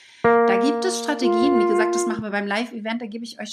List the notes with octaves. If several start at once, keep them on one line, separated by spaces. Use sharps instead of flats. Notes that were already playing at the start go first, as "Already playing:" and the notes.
A#3
F4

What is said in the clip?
Da gibt es Strategien, wie gesagt, das machen wir beim Live-Event, da gebe ich euch